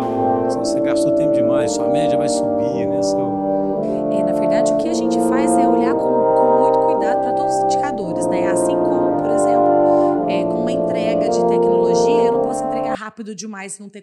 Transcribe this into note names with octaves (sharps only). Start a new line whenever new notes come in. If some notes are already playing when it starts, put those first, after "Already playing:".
Already playing: A#2 A3 C4 G4
A1 A2 A3 D4 A4
D#2 D#3 G3 A#3 D4
G2 D#3 G3
D3 F3 A3
A2 F3 A#3
C3 G3 C4 D#4 A#4
C2 C3 G3 D4 G4
A#1 A2 F3 C4 D#4
G2 D3 G3 D4 F4
A#1 A2 F3 A3 D4
F2 C3 F3 A#3
D3 A3 C4